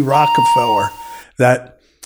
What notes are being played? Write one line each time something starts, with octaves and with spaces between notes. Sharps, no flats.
A#5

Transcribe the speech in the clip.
Rockefeller that